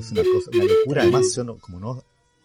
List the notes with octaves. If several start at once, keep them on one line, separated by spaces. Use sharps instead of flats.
A4
F#4
F4
F#4
A4
F4
F#4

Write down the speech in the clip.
es una cosa, una locura. Además, yo no, como no,